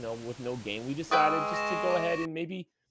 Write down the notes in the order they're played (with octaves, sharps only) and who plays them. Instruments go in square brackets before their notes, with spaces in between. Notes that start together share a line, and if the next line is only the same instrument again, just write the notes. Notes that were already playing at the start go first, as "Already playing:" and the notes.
[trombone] G#3 [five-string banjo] G#4 B4 G5 [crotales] C#6 D7 [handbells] D#6 E6
[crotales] A#6 E7
D6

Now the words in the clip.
know with no game, we decided just to go ahead and maybe